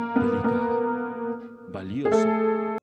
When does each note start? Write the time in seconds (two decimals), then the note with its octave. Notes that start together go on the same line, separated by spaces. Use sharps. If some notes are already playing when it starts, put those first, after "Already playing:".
Already playing: A#3 A#4
0.16 B3 B4
0.44 A#3 A#4
2.05 G#4
2.11 A3 A4